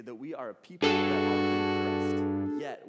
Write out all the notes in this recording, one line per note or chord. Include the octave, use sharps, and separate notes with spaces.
G2 D4 F#4 G#4 A4